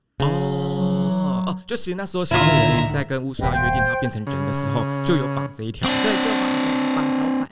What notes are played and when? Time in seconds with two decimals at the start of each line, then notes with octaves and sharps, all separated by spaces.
0.20 C#3
0.75 F#3
2.31 C#2 A2 D3 D#3 E4 F4 E5 A#5
3.39 D#1 G#2 G4 B4 D#5
3.51 C5 G5 G6
4.27 C#3
5.84 C4 D4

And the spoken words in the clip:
哦哦，就其实那时候小美人鱼在跟乌苏拉约定她变成人的时候，就有绑这一条。对，就绑这样绑条款。